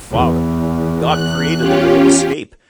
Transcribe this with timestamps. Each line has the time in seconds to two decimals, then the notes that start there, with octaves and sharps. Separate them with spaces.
0.12 E2
1.04 F#6
1.60 C#4 F4 G4